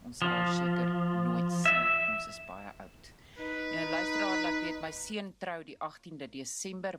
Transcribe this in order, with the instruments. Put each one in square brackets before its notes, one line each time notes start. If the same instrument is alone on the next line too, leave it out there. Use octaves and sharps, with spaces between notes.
[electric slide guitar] F3
E5
[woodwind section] D#4 [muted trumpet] B4